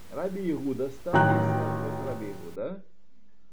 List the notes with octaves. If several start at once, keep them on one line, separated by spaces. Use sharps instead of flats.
A1 D#3 F#3 G5 A#5 F#6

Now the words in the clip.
Раби Игуда Стам, если сказано просто Раби Игуда.